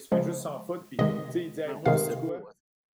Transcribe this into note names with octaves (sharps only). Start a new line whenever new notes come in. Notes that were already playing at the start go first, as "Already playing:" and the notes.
C#3 F3 G#3
C3 D#3 G#3 D#5
C3 D#3 G#3 F5